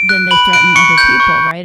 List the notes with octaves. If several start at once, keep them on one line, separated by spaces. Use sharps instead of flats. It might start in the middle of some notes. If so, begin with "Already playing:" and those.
Already playing: D7
F#6
B5 F#7
F#6 D7
C#6 C#7
G6
C#6